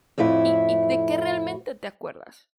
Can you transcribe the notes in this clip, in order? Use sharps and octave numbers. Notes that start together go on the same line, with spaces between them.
F2 A2 A3 E4